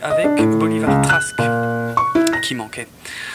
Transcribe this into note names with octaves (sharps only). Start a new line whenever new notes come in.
D#5
D4
A2
C#2
F#6
A#2
C#6
E4
A#6